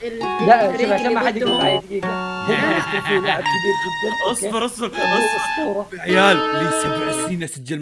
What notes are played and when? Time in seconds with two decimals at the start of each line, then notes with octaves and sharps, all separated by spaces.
0.21 F#4 G#5 A#5
0.39 A5
0.60 C4
0.88 G#5
1.46 C4 F4 F#7
1.61 C#3 F#3 G#3
2.03 F#3 A5 C#6 F6
3.46 A#5
4.96 G#5 A5
6.09 D#4 A4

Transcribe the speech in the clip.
ال- لا شوف عشان ما حد يقول ضدهم. بعد دقيقة. هو لاعب كبير جدا؟ اصبر اصبر اصبر. عيال لي سبع سنين أسجل